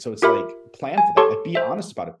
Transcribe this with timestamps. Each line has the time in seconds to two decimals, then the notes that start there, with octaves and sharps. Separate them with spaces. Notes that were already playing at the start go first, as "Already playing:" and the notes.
0.22 F4 G4 A#4 E5 B5
0.98 G#5
1.17 G4 A4 C#5 A5 C6 C#6
1.55 C5 E5